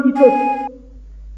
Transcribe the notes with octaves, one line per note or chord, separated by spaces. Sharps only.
G#5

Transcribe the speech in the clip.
jitochi.